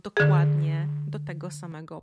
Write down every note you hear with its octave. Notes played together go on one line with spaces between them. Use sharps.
D3 G#4